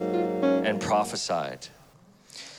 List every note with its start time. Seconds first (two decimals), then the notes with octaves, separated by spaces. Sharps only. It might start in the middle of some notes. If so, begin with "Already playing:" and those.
Already playing: G#2 F#3 A#3
0.14 F4
0.42 C#4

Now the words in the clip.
and prophesied.